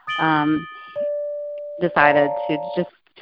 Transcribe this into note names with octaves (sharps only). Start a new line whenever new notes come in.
D#6 A6 D7 F#7 G7
D5
C#5 D5 F5 A5 A#5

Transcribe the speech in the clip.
um, decided to just